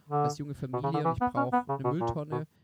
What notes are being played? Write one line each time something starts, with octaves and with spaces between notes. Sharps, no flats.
D3
B2
C#3
D3
E3
B3
C#4
B3
C#3
B2
A#2
B2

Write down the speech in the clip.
als junge Familie und ich brauche eine Mülltonne